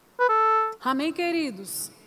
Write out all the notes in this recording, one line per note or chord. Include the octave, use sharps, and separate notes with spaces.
B4
A4